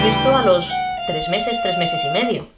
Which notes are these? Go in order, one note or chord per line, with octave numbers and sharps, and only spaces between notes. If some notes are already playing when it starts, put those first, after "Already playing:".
Already playing: D2 C#3 E3 G3 G5
F#5
F5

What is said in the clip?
visto a los tres meses, tres meses y medio,